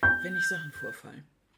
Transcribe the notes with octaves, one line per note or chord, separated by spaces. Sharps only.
G6